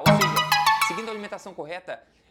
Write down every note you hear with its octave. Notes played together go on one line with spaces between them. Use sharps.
D#3 G#3 D#4 C#6 E6
B5 D#6
B5 D#6
G#5 B5
A5 C#6
C#6 E6